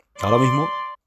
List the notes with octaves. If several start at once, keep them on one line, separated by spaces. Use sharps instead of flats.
D5 C6